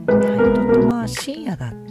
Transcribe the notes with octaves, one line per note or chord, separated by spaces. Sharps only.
G#3 B4
B3 A#4
B2 A#4